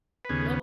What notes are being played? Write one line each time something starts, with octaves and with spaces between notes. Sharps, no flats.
B4
D#2 C#3 B3 G#4